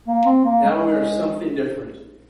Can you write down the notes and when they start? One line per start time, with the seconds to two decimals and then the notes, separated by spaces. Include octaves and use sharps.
0.08 A#3
0.26 C4
0.45 A#3
0.64 G#3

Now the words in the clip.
Now we are something different